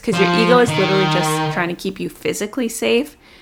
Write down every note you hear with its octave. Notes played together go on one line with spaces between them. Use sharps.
F3
D#3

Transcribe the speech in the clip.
Because your ego is literally just trying to keep you physically safe,